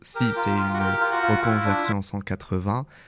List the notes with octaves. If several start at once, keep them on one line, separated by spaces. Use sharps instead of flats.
G4 A#4
F4
F4
F#4
G4 A#4
F4
F#4
F4
E4 F4
D4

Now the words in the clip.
Si c'est une reconversion 180,